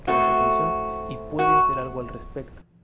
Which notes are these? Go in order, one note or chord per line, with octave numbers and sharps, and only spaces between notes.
A2 A3 C4 F#4
F#4